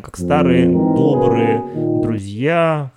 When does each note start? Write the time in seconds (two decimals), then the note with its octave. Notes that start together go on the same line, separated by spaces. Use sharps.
0.18 F2
0.73 D#3 E3 G#3 C4 A#4
1.11 F#2 C#3 A#3 B3 G#4 B4
1.74 A#2 D#3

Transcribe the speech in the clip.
как старые добрые друзья